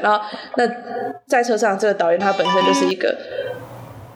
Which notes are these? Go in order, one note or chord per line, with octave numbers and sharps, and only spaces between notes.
G4
B5 D6 A6
C#4 B5 F7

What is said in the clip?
然后，那在车上这个导演他本身就是一个，